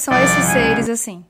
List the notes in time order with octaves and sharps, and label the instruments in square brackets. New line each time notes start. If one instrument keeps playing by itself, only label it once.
[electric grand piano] C2 [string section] D#3 F3 [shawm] D5
[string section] C#2 [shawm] G#5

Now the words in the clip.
São esses seres assim.